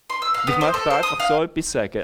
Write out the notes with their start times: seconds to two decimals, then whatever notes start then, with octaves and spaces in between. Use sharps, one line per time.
0.10 C6
0.22 E6
0.34 F5
0.47 B3
0.61 C5
0.74 A4
0.90 C5
1.03 D#6
1.20 F5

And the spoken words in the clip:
Und ich möchte einfach so etwas sagen.